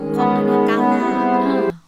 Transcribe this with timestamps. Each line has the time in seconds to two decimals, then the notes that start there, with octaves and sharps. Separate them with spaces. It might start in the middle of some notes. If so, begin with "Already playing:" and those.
Already playing: D#3 G#3 C#4
0.16 B3
0.45 B3
0.75 B3
1.04 G3 C4 E4 G#4 C5